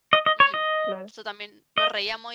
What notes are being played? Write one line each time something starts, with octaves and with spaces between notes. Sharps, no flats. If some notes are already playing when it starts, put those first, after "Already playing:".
D#5
D#5
C#5
D#5
D#5